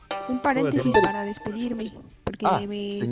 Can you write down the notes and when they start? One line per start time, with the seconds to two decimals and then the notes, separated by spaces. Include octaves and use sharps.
0.11 G3
0.94 A5